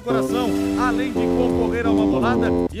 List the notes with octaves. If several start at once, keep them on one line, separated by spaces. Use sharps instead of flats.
C3
G2
G2
F2
G2
C3
A#2
F2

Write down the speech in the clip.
coração. Além de concorrer a uma bolada e